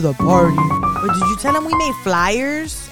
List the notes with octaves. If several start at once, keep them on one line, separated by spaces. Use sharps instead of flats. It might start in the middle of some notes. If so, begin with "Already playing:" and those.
F#2 C#3 E3 C#6
B5
C6
C6
C#6
D6
D#6
E6
D6
C#6
C6